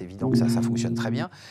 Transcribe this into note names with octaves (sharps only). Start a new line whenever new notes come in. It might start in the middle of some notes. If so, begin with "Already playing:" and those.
C3
A#2